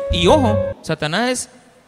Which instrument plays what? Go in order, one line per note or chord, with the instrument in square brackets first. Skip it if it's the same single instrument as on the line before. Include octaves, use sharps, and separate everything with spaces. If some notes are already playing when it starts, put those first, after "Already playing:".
Already playing: [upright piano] C#5
[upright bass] F2
[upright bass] G2 [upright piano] C5
[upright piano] C#5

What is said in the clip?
Y ojo, Satanás es